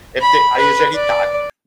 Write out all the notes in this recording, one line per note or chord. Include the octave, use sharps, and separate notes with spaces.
B5
B4
D5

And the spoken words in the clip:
e, a jeżeli tak, e,